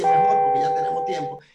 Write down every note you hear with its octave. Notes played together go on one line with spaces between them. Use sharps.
G#4 B4 G5